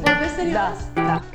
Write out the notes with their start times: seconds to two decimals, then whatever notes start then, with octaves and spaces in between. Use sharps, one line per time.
0.06 D4
0.97 E3 G4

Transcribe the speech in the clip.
Vorbești serios? Da, da.